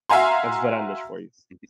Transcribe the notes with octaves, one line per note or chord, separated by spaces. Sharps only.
F#4 E5 F5 G#5 A#5 C6